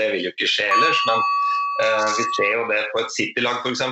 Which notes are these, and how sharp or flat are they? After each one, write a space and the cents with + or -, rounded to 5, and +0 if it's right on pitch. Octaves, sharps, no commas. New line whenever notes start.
C#6 +45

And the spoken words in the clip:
det vil jo ikke skje ellers. men eh, vi ser jo det på et City-lag f.eks.